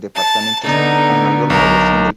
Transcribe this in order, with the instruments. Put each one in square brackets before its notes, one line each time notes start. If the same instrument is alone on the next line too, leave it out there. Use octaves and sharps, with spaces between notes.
[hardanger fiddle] A5
[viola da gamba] D3 B3 [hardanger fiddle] D#4
[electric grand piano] B1 [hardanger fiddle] A#4